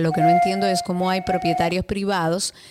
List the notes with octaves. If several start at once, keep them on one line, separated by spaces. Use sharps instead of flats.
F#5
F5
F#5
F#5
F5
F#5